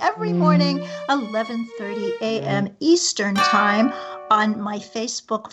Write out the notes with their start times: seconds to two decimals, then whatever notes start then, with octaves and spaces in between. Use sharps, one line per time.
0.14 F3
0.65 D5
1.09 C#6
1.66 A#4
2.26 C#3
3.36 F#4 D5 G5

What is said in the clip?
every morning, 11:30 a.m. Eastern Time on my Facebook